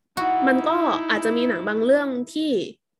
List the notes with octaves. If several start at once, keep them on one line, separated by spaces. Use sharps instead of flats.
D#4 E4 F#4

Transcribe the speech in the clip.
มันก็อาจจะมีหนังบางเรื่องที่